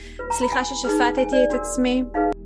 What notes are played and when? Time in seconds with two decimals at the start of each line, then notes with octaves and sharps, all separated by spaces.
0.19 F4 B4
0.30 A#5
0.41 B5
0.52 G#5
0.85 D#4 G#4 B4
1.17 G#5
1.33 D5
1.50 D4 F#4 A#4
2.14 D#4 G#4 B4 F5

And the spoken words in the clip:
סליחה ששפטתי את עצמי